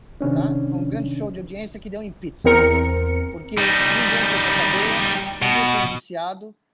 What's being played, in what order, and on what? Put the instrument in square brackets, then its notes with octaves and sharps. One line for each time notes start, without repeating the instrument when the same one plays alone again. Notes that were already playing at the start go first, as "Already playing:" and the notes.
[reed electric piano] C3 D#3 C#4 D4
[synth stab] E2 C4 A#4 C#7
[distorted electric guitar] G3 D#4
B2